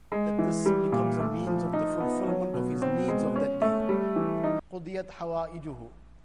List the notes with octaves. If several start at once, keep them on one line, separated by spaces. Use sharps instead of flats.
G#3
E3
G3
A#2
A3
F3
D#4
B3
F#3
B2
C4
G#3
C#4
A3
G3
E3
D#4